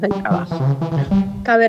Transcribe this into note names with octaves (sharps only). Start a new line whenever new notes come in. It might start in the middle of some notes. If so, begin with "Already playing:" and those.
G3
F3
E3
C3
C#3
E3
E3
C#3
G3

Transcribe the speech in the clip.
del trabajo. Cabe